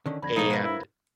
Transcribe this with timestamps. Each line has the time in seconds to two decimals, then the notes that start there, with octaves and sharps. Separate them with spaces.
0.06 D3 D#3 C#4
0.22 F2 D3 B5 G#6 A#6
0.36 B2 F3 G#3 D#4 A4 D#5
0.50 A#4 F#5
0.61 E4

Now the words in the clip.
And